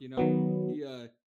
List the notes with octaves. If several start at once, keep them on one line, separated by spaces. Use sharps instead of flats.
D#3 F#3 B3